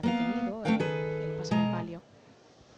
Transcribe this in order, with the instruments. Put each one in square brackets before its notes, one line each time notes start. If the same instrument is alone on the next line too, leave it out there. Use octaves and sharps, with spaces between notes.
[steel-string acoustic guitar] A#3 B3 F5
A3 C4 C#4 B4 F5 G5
D#3 G#4 A4 B4
B2 G#3 D#5 A#5